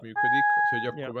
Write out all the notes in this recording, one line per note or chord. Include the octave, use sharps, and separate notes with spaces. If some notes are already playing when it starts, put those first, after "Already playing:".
G#5